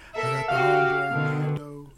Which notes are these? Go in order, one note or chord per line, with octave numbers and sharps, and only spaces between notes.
A4 A#4 E5
F#4 G4 F5
B2 D3 D#3